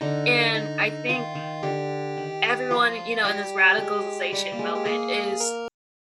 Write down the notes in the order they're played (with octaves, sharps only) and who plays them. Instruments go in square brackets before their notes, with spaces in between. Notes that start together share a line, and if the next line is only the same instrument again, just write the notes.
[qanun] D3 [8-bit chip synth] D#4
[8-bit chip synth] D#4
[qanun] D#3 [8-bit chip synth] F4
[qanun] D#3
[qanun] D3 [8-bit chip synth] G4
[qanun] D#3
[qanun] F3 [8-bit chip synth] F4
[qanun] G3 [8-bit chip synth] G4
[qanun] G#3
[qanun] G3 [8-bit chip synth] G4
[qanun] A#3
G#3
[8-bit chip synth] G4
[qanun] A#3 [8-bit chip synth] G#4
[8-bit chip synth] A#4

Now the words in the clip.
And I think everyone, you know, in this radicalization moment is